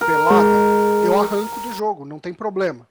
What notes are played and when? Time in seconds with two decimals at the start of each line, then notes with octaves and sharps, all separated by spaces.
0.01 A#4
0.31 G#3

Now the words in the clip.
pelada. Eu arranco do jogo, não tem problema.